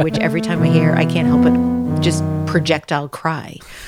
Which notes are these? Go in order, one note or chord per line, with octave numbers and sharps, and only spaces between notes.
A3
B2 E3
F2 B3
F#2 D#3